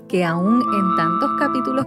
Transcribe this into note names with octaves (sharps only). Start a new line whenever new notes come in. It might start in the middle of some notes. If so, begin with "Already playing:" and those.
E4 C#6
D6
A3
E6
E4 D6
E6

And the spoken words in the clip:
que aún en tantos capítulos